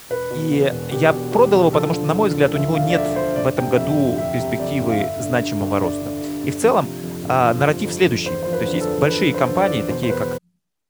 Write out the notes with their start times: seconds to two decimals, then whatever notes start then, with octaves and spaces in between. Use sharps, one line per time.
0.10 E1 B4
0.31 B2
0.51 E2
0.71 E1
0.91 E1 G4
1.12 B2
1.32 E2 G4
1.52 E1
1.73 F3 A4
1.93 D3
2.14 D2
2.35 E1
2.55 F3 E5
2.75 D3 F5
2.90 D5
2.95 D2 E5
3.16 E1 C5
3.36 G1 D5
3.57 C3 G5
3.77 F2 E5
3.98 G1
4.18 G1 E5
4.38 C3
4.59 F2 D5
4.80 G1
4.90 F5
4.99 G1 E5
5.20 D3
5.40 G2
5.60 G1
5.80 G1 D5
6.02 D3
6.22 G2
6.43 G1
6.63 F3
6.83 C3
7.03 F2
7.23 G1
7.45 F3
7.65 C3
7.84 F2
8.06 G1
8.26 E2 C5
8.43 F3 C5
8.53 B4
8.66 D3
8.81 A4
8.87 E2
9.07 E2 B4
9.28 F3
9.34 C5
9.48 D3
9.61 D5
9.69 E2
9.89 B2 C5
10.03 C5
10.10 E2 B4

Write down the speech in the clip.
и я продал его, потому что, на мой взгляд, у него нет в этом году перспективы значимого роста. И в целом а, нарратив следующий. То есть есть большие компании, такие как